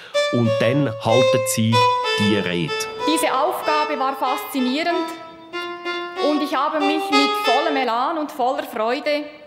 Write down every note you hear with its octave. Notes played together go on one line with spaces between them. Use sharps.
D5
C#5
C5
B4
A4
A4
B4
A4
G#4
A4
E4
F4
F4
F#4
G4
G#4
A4